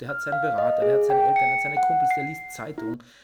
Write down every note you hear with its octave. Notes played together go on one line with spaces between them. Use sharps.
F6
F5
D#5
G#4
G5
C#7
F#5
C7
E4